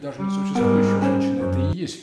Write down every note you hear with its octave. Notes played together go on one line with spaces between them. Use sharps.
G3
G#2 G3 B3 A#4
C#4 C5
F#2